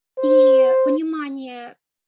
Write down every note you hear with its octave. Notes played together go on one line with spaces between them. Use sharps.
C5